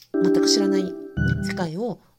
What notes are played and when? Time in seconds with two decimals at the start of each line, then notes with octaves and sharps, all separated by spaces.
0.14 D4 E4 G4
1.17 D#2 A#2 D3 E3 G3 F#6
1.38 G3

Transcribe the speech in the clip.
全く知らない、世界を、